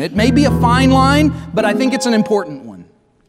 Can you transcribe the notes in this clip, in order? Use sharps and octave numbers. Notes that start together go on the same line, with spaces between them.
D#2 A#2 E3 A#3 G6
A#1 D#2 B2 E3
G#3 A#3 C4 F4 G#4 E5
C5 G#5